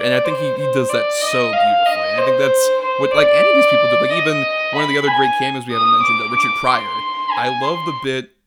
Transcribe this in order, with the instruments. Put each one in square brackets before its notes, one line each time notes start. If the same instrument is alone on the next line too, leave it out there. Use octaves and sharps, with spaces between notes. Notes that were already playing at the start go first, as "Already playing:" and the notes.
Already playing: [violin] D5
C5
C5
D5
D#5
F5
D#5
C5
C5
D5
D#5
B5
G#5
D#6
D6
D6
C6
G#5
C6